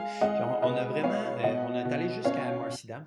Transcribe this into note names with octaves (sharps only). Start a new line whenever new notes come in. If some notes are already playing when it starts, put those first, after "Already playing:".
Already playing: G#3 F5 G#5
G#3 D#5 F#5
B2 B4 D#5
B3 C#5 F5
B2 D#5 F#5
B2
C#4 C#5 F5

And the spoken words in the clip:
Puis on, on a vraiment, euh, on est allé jusqu'à Marcy Dam.